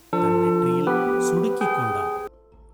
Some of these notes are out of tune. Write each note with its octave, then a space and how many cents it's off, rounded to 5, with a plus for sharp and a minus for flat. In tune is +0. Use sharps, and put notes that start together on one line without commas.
F3 +0 D4 +0 A4 +30
B3 +0 G4 +0 B4 +0
G#4 +0 G5 -30